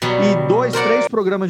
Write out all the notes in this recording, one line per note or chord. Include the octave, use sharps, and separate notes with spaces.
B2 F#3 G3
A#4 C5 D5 F#5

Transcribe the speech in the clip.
e dois, três programas